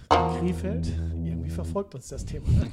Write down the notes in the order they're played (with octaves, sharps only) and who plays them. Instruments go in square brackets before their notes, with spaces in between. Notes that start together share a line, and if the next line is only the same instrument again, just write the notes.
[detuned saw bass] E2 [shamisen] F3 A#3 F#4